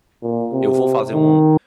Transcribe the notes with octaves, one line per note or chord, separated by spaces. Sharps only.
A#2
C3
D#3